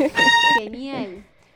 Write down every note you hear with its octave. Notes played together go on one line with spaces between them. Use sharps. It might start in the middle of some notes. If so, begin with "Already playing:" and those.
A#5